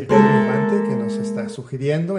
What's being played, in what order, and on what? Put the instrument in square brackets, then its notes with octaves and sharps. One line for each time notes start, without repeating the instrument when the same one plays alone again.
[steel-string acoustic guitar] G#3 A#3 A4 E5